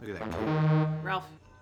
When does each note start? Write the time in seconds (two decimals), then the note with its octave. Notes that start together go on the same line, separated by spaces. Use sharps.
0.21 A2
0.29 E2
0.38 A2
0.47 D#3